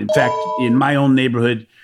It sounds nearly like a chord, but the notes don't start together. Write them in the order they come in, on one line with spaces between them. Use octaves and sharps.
D#5 A5 A4 B5